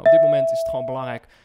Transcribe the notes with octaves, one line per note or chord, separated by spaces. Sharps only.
E5